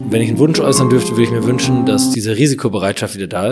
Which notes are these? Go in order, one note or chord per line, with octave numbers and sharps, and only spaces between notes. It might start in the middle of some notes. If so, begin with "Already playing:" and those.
Already playing: C3 C#4
D#4
F3
G#3
C#6
F3 C6
F3
A#3
C#4
C3
C4